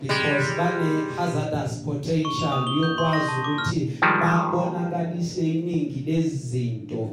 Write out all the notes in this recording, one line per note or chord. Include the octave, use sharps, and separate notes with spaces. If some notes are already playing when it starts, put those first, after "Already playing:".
G3 G#3
C#6
F7
D#6
G7
G6
C6
A#6
A5
D6
F6
D#3 F3 G3 G#3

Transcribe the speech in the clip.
because bane hazardous potential yokwazi ukuthi babonakalise iningi lezinto